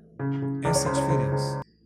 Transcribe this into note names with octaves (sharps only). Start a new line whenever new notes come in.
C#3
C#3
C#2 D5
C#5
C#3 C5
C#5
C#2 C5
C#2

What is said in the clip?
Essa é a diferença